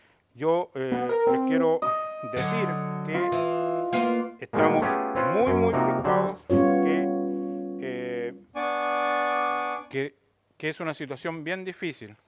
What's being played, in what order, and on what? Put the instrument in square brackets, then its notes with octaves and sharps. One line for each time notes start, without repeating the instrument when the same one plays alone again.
[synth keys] B3
A#4
C4
[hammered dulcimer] D#5
[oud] D3 F#3
[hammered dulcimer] F4
[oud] E3
A#3 B3 F4
[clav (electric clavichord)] B2 D#3 G3 G#3 A#3
A3 B3 C#4 F4 G4 G#4
C4 C#4 F4 B4 C5
F#2 C#4
C3 F3 A#3 D#4 F#4 A#4
D3 F#3 C5
[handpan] G3 B3 C#4 F4 C#5
[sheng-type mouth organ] B3 D4 D5 G#5 C#6 D6